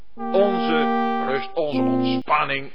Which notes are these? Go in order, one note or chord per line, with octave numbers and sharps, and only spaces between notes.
A#3 G4
A#2 C4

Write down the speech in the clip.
onze rust, onze ontspanning.